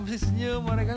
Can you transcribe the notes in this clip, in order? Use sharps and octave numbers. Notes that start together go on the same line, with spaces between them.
G2
E3
G#1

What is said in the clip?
Mesti senyum mereka.